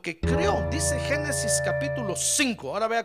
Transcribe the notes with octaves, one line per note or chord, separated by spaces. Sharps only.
E2 C#3 D5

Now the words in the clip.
que creó. Dice Génesis capítulo 5. Ahora vea